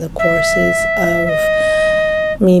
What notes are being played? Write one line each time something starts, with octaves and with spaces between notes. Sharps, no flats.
E5
E5
D#5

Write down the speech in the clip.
the courses of me